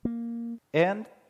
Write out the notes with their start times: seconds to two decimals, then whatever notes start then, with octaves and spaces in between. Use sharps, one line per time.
0.05 A#3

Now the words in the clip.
en,